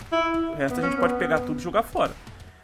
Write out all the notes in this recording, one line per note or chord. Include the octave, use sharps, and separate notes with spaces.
E4
B3
C#4
B3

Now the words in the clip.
O resto a gente pode pegar tudo e jogar fora.